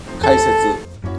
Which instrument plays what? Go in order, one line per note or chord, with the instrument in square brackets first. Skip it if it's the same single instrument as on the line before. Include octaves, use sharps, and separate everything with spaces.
[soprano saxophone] A4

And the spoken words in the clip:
解説